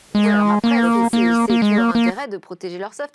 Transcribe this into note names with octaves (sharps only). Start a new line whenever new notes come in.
G#3
A#3
A#3
A#3
G#3
A#3
A#3